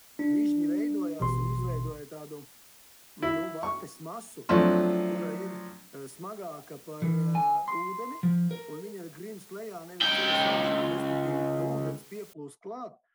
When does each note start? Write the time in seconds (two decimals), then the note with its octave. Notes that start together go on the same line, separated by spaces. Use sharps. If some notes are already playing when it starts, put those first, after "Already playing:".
0.19 D4
1.20 A1 B2 C6
3.22 E4
3.63 C#6
4.49 F3 F#3 A3 C4 D4 F4
7.02 E3
7.35 G#5
7.68 C6
8.23 F3
8.51 A#4
10.02 C#2 G5